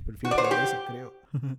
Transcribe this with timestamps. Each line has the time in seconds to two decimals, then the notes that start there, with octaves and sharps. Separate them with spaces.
0.25 F#4
0.31 D5
0.38 C5
0.44 C#5
0.51 G4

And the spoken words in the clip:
prefiero jugar esa, creo.